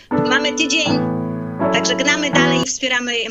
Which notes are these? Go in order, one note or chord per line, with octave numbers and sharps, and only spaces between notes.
B3 D4 A4
A2 E3 B3
F#3 C#4 E4 A4 C#5
E3 B3 F#4